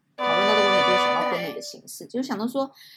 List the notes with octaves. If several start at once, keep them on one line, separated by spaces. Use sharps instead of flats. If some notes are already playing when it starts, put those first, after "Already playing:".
B3 D5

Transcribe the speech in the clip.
讨论到这个问题，就想到婚礼的形式，就想到说，